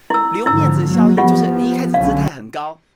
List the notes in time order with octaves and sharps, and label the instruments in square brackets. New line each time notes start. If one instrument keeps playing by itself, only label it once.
[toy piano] E4 E6
[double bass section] G#1 D3 F3 [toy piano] E4 E6
[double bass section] F#3 A#3
[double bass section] F3 B3 [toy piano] F4 G4 F#5
[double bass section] B1 D3 C#4 [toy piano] F5